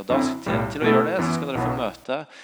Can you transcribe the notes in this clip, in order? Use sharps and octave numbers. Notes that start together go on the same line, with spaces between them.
F#2 D3 F#3 C4 E4
B1 A2 G3
B2 A3 E4 A4
F#2 E3 B3
B1 B2 F#3 B3 E4